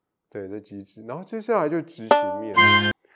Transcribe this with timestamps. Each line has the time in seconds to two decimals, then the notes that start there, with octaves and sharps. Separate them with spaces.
2.11 D4
2.56 G#2 F4 C6 G6